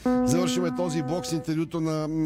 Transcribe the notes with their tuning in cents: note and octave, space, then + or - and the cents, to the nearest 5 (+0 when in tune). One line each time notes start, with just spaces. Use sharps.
B3 +25